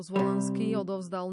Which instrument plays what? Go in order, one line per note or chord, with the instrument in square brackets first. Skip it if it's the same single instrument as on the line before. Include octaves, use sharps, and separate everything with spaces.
[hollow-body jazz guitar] C3 G3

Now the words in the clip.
Zvolenský odovzdal